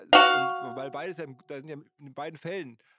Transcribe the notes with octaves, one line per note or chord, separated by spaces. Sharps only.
F#4 F5